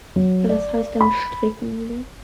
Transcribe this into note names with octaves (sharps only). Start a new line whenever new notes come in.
F#3
D5
B5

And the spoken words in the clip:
Das heißt dann stricken,